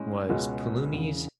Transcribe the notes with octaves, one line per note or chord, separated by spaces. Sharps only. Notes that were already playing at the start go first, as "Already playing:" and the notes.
Already playing: A2 G#3 C#4
C#2 B2 G#3 C#4 F#4
E1 E2 C#3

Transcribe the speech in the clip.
was Pulumi's